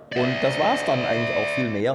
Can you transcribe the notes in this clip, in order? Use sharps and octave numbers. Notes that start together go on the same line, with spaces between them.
D5 E5